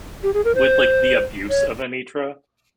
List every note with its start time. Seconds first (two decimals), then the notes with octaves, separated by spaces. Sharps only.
0.23 G4
0.34 G#4
0.45 A#4
0.55 C5
1.50 C#5